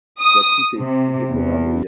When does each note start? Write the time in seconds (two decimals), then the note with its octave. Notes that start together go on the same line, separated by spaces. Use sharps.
0.21 D#6
0.77 C3
1.29 E2